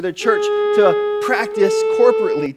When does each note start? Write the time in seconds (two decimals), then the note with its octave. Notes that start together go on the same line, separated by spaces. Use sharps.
0.23 G#4
1.53 A4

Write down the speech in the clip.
the church to practice corporately